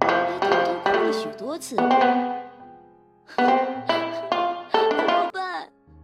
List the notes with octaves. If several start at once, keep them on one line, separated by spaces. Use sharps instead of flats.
E3
F3
G3
F3
G3
A3
B3
C4
B3
B3
C4
E4
F4
A4
D4
E4
F4